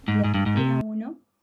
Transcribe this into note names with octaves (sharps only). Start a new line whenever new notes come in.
G#2
G#2
G2
G#2
C3